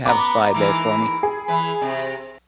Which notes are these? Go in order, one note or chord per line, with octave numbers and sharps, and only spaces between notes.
B3 A#5 D6
G#2 E3 A#3
G#4
E3 E4 B4
C3